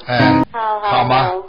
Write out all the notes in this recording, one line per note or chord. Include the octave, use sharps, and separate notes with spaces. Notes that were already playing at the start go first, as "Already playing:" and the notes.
C3 E3 C4 D#4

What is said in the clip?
哎，好好好吗？